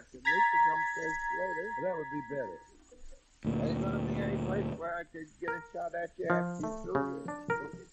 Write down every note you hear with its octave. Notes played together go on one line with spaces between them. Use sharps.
A#5 G#6 A6 B6
D2 A#2
A#4
F3
A3
C#3
D4
A#4